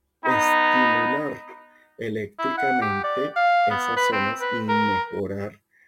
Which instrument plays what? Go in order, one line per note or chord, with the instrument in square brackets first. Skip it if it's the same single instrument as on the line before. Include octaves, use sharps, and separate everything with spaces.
[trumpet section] B3 D#4
[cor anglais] E4
F#5
G4
D5
F5
B3
B4
C4
B4
A#4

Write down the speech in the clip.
estimular eléctricamente esas zonas y mejorar